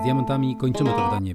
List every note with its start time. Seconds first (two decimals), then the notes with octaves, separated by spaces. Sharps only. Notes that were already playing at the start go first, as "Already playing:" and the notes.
Already playing: A3
0.74 G#3
0.86 A#3
0.98 B3